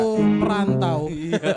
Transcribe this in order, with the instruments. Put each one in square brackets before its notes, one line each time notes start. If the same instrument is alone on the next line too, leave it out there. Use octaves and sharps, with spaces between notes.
[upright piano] D#3 [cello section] G#3
[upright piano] G3
C3